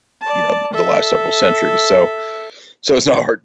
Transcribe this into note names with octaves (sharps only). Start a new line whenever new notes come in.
D5 A5
A4 E5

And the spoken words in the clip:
you know, the last several centuries. So, so it's not hard.